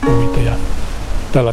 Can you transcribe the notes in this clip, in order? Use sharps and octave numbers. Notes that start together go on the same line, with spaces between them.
C#4 A#4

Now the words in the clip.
puita ja tällä